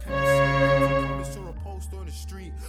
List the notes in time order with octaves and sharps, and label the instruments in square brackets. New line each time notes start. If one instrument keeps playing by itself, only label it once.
[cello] C#3 [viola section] C#5